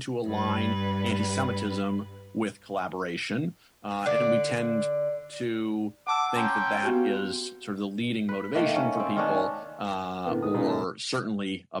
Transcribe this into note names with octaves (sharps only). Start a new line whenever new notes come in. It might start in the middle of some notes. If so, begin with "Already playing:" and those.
G2 B4
D3 D5
F#5 A5 D6 E6
C#4 G5 G#5 A#5 C6
B3 F#4 G4
B4
D#3 A3 A#3
C#4
C4
D#3 C#4 D4
A2 D3 A#3 B3
G#2 D#6
A#2 D#3 G#3 A3 C#4
A5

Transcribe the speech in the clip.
to align anti-Semitism with collaboration, uh, and we tend to think that that is sort of the leading motivation for people, uh, or certainly a